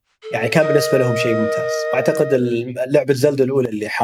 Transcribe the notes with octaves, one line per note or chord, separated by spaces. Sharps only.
A4
A#4 D#5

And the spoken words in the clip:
يعني كان بالنسبة لهم شيء ممتاز. وأعتقد لعبة زلدا الأولى اللي